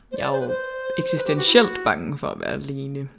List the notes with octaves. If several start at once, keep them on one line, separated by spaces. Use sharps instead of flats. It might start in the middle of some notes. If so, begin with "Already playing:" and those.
C5
D5
C5
B4
C5
C5
B4
G4
F#4
E4
F#4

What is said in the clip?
jeg er jo eksistentielt bange for at være alene.